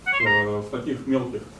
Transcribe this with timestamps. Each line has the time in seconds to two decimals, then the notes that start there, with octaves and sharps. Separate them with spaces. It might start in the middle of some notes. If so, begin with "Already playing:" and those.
0.07 F#5
0.13 C#5
0.20 C6
0.26 A#5